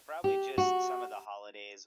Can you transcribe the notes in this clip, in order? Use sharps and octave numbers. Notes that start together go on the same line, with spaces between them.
G4
F#4